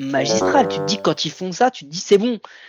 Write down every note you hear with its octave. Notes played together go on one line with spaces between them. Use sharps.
A#2
A2
F#2
G2